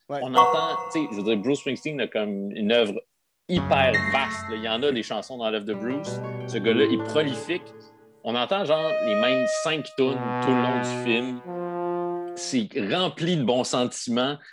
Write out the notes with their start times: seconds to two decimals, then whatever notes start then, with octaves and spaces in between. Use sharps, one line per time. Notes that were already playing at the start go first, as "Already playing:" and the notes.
0.35 B4 C5 F5 F#5 A#5 C#6
3.56 F#2 C#3 F#3
3.94 A3 A#6 C7
5.73 G3
5.90 G3
6.06 B2
6.24 C#5
6.40 G5
6.52 G5
6.67 A2
6.80 C4
6.99 D4
7.16 D3
7.31 G#4
8.70 D#5
10.06 B2
11.46 F3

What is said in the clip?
On entend, tu sais, je veux dire, Bruce Springsteen a comme une œuvre hyper vaste. Il y en a des chansons dans l'œuvre de Bruce. Ce gars-là est prolifique. On entend genre les mêmes cinq tonnes tout le long du film. C'est rempli de bons sentiments.